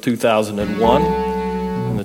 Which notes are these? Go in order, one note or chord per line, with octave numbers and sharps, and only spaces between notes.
F#3 D4
C2 A4 A5
B1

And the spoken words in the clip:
2001 and the